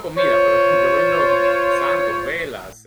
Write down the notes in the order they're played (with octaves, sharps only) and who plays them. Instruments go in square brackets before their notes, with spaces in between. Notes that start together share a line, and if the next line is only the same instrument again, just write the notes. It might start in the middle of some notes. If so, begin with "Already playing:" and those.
[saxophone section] F4 C5 C#5